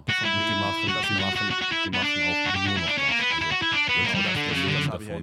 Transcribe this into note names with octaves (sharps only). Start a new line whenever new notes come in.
F#4
E4
F#4
G4
F#4
F#4
F#4
F#4
E4
B3
D4
F#4
G4
F#4
E4
D4
C#4
A#3
B3
E4
E4
F#4
E4
D4
B3
A#3
G3
F#3
D3
C#3
D3